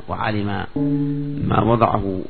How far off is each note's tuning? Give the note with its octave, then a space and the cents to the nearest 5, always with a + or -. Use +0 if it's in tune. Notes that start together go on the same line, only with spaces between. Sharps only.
D3 +0 C#4 +35